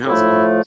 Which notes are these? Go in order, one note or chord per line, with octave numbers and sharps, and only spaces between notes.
A2 F3 A3 E4